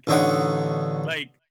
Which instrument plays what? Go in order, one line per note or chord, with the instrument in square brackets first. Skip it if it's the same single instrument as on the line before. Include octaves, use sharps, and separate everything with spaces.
[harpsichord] A1 D3 D#4 C#5 F#5